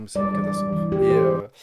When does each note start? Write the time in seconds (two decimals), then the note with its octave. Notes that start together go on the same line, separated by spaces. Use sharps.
0.15 G3 D5
0.34 E3
0.53 G3
0.73 E3
0.92 E3 G4
1.10 E3 C5